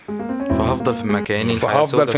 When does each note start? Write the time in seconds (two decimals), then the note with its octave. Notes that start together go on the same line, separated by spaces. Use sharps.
0.08 G#3
0.19 A#3
0.29 C4
0.40 C#4
0.49 E1 E2 E3 C4 E4
0.80 A#3
1.09 G#3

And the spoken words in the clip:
فهفضل في مكاني فهفضل في.